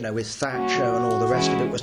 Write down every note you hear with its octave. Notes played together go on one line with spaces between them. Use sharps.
G3 A#3 C#4 F#4
E3 G#3 C#4 E4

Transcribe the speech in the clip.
know, with Thatcher and all the rest of it, was